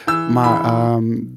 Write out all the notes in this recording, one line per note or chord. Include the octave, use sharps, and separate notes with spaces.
E3 E6
E3 B5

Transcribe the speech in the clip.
Maar, ehm,